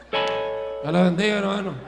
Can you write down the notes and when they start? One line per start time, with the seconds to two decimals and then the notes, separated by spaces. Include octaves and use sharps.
0.13 A4 C#5 D#5 G#5 A5 B5